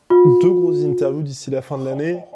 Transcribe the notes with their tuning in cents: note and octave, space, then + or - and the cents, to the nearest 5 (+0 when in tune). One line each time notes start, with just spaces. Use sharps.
F4 +45